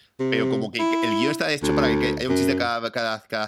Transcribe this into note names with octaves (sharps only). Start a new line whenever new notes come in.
C3
E4
D2
F#2